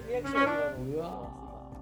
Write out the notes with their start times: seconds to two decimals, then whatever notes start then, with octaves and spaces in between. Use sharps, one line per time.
0.24 C#4
0.35 C#4
0.46 D4